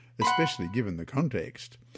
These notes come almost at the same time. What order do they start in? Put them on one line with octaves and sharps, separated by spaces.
B5 C6 F#5